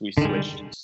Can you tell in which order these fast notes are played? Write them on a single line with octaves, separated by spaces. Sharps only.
D3 D#3 G#3 G3